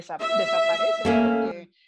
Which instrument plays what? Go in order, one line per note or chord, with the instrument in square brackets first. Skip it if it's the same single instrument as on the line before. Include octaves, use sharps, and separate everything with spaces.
[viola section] E5
[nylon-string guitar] A3 A#3 C#4